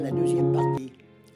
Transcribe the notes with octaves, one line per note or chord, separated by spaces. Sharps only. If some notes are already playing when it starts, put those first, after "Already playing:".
Already playing: C#3
F3
C#3
A#5